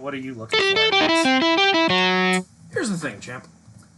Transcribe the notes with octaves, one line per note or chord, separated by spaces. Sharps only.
A4
G4
A4
G4
D#4
E4
C4
E4
G4
E4
F#3